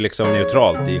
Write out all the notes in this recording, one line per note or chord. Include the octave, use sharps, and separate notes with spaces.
F3 A#3 D#4 G#4 C#5
C#3 F3 C4